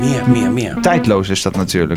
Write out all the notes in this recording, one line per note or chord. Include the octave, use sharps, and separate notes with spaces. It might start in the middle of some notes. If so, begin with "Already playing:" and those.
Already playing: B3
A#3
B3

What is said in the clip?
Meer, meer, meer. Tijdloos is dat natuurlijk.